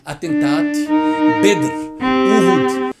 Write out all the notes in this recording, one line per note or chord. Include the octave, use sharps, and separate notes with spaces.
D4
D#4 A#4
C4 G4